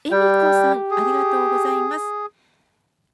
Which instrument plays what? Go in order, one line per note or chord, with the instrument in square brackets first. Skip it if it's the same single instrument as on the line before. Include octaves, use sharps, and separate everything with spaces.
[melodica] G3 G5 [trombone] G4
[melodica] G#4